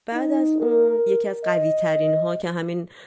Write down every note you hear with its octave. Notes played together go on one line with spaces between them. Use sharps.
D#4
A#4
D#5